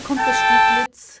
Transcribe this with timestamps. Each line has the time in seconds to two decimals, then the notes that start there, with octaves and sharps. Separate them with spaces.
0.18 A4 G5 A5